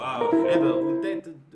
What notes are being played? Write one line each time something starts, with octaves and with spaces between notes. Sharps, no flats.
A#4
E4
C5
E4